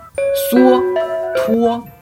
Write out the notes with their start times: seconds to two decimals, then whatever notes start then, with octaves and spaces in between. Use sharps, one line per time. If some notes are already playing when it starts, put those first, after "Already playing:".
0.18 C#5
0.56 F#4
0.96 E5
1.35 C5